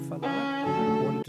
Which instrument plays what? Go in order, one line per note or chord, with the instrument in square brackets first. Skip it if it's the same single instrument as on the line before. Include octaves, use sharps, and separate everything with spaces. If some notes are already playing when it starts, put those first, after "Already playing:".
Already playing: [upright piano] C#3 E3
[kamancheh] C#4
[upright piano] D3 F#3 [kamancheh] A4
[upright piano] F#3 A3
F#3 A3